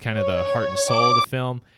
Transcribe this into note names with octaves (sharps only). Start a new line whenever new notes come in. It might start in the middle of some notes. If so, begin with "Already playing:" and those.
C#5
D6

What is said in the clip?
kind of the heart and soul of the film.